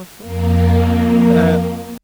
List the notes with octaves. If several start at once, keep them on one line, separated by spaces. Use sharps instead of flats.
F2 A#3